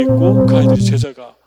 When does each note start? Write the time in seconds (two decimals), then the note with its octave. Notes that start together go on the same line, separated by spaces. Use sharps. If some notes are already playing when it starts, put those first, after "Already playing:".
Already playing: C4 C5
0.09 A#2
0.27 G3
0.45 A#2
0.62 G3
0.80 A#2